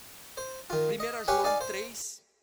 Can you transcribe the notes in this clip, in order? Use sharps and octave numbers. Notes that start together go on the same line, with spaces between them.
C5
D#3 F4
D#5
G4 B4 C#5 F5 G#5
D#4 D5 F5 G#5
C5